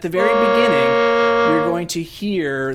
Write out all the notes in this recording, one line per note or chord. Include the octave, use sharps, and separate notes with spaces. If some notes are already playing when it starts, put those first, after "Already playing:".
A#3 C#5